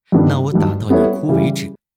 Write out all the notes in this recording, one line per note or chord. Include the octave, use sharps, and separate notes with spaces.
G2 D#3 G3 B3 D4
G2 D#3 F#3
G3 B3 E4 A4 C#5
C#3 E3 G3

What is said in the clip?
那我打到你哭为止，